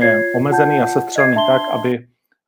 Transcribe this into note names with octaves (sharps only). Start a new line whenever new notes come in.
F4 C#5 G#6 C7
F4 F#5 A5 G6
D#5 G#6 C7
D4 E5 A5 C6 G7